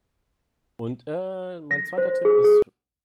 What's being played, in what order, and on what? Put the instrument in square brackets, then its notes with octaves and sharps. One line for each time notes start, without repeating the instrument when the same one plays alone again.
[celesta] A#6
C5
G#4
G#4